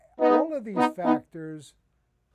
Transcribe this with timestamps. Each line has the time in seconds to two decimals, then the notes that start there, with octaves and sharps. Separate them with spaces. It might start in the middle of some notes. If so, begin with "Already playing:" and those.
0.20 B3 D#4
0.76 B3 D#4
1.04 B3 D#4